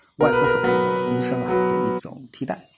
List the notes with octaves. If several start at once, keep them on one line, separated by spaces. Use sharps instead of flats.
B2 A#4
B4
A#4
F#3 B3
B2
F#3 B3